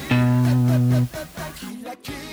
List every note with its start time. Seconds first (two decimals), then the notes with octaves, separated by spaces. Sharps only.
0.11 B2